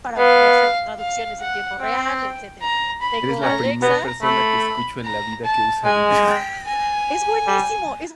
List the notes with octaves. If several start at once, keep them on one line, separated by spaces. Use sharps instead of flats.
B3 F5
F5
F#5
C4 G5
A#5
B5
C#4 A#5
B3 A#5
A3 B5
A#5
A5
G#3 G#5
G5
G#5
G3